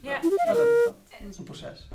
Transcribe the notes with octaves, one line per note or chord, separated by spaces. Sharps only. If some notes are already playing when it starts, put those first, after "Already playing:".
E4
G4
F5
E5
A#4